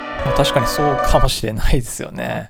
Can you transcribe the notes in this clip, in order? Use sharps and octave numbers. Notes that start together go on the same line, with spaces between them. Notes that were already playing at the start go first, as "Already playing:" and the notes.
Already playing: B1 B2 D4
C#5
B4
C#5
D5
F#5
D5